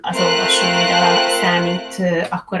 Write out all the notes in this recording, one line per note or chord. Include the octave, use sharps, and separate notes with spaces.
A3 C4 F4 A#4 C5 F#6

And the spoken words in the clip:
az olvasóira számít akkor,